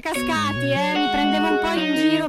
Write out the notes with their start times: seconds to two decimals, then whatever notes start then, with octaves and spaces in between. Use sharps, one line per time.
0.16 B2 C#5
0.36 G#2
0.56 B2
0.76 F#3
0.96 G#3 F#4
1.23 G#3
1.50 G#3
1.77 F#3 D#4
1.97 D#3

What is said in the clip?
cascati, eh? Mi prendevo un po' in giro